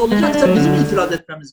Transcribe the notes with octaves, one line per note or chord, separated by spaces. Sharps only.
G#3
D4
D4
F#3
D3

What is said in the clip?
olacaksa bizim itiraz etmemiz